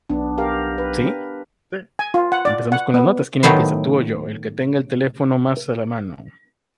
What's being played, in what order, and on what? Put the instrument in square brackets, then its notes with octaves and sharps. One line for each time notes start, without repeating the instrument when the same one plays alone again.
[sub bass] B1 [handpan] B3 D4
[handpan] G4 A#4 F5
B4
[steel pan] G#5
F4
F#5
D5
F#5
B3
[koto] A2 D#3 F#3 A3 B3 C5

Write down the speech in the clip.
¿Sí? Sí. Empezamos con las notas. ¿Quién empieza? ¿Tú o yo? El que tenga el teléfono más a la mano.